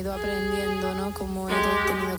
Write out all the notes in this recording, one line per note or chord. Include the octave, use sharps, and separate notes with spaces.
G#4
G#3 G4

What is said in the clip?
ido aprendiendo, ¿no? Cómo he ido teniendo